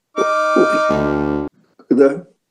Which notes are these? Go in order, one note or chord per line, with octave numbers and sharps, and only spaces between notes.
D#4 D6 F6
D2